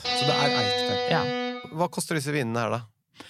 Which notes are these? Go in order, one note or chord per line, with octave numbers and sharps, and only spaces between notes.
B3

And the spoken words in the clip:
Så det er eik der. Ja. Hva koster disse vinene her, da?